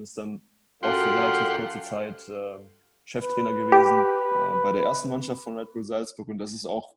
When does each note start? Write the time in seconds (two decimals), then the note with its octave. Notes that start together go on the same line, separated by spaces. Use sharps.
0.83 F#2 F4 G4 A4 F#5 C6
3.21 B4
3.72 G4